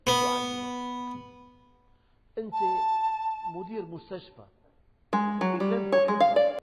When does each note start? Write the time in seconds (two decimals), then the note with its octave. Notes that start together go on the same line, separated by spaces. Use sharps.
0.07 B3
2.52 A5
5.13 G#3
5.41 F#3
5.60 G3
5.92 C#5
6.08 G#3
6.20 F5
6.36 D5